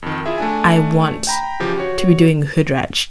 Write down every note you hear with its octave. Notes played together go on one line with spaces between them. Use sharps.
F2 D#3
E4 F4 G#4 E5
A3 D4 G#5
G5 A#5 B5
C#3 E3 F3 G4
F#4 C#5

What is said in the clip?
I want to be doing hood rat